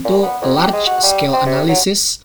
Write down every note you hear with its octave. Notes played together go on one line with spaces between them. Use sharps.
A#2
B3
F2
G4
G#3
F#4
G3
C4
C3
F#3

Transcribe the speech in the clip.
itu Large Scale Analysis